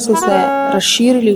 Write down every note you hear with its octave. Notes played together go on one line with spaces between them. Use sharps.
E4
F#4
C#4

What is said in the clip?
so se razširili